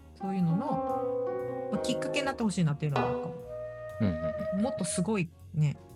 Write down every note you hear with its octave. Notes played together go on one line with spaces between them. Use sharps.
G4
C#4
C4
B3
F#4
C4
D#3
A4
B3
D#5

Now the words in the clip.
そういうのの、まあ、きっかけになってほしいなっていうのはあるかも、うんうん、もっとすごいね